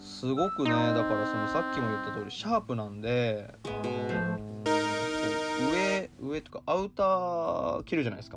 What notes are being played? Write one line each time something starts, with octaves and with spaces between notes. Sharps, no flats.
E6
C4 D#4
G#3 B3
B2
F3 A3 C5
D#4 A#4